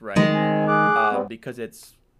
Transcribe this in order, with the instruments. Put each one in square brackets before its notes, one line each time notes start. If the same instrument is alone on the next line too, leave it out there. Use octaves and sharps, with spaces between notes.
[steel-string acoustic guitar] D#3 G#3
[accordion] C4 G#5
G#4 D6 F#6
G3 B3 C4